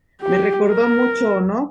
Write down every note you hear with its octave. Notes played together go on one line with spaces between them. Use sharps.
G4
A#4